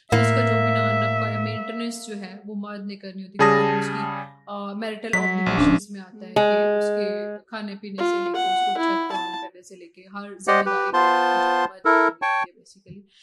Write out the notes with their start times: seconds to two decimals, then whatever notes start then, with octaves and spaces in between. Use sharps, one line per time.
0.12 A2 A#3 E5
3.39 C#3 G3 G#4 A5 D#6 A#6
5.13 F#3 B6
5.46 A#1
5.58 D1 F3 C#4 D4
6.36 G#3
7.98 F4
8.36 F#5
8.78 E4
9.12 A5
10.47 G4 C5 D5 D#5 F#5
10.66 G4 B4
10.93 B3 F4 C5 A5 C6
11.85 E4 A4 A#4
12.22 C#5 G5 A5 C#6